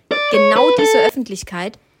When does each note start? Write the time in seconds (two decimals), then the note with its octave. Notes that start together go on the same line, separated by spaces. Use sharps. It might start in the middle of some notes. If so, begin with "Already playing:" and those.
0.12 D5
0.34 C#5
0.56 B4
0.79 A4